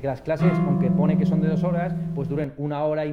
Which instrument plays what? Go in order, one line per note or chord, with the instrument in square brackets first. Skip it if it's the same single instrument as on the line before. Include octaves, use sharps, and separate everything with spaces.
[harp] E3 F#3 F4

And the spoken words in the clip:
que las clases, aunque pone que son de dos horas, pues duren una hora y